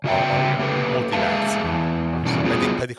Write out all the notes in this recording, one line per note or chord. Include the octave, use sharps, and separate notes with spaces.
C#3 F#4 E5 G5
A#3 G4 A4 B4
G#3 G#4 E5 F5 A5
E2
B2 G3 C#4 D4 F4
G3 B3 F4 F#4 G#4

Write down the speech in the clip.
a, a motivációt. Abszolút. Pedig, pedig